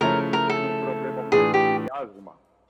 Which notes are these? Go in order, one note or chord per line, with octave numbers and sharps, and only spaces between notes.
C#3 F3 A3 C#4 E4 A#4
A#4
A4
A2 E3 A3 D4 F4 G#4
G4